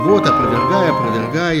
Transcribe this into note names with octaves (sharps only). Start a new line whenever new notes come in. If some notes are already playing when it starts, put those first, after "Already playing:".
Already playing: D#4 C6
G#1
F2 D#6
C3
C3 C6
F3 A#5
G#3 C6
A#2
A#2